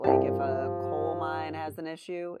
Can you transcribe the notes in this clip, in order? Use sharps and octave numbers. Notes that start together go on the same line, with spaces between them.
C2 G2 F3 G4 A5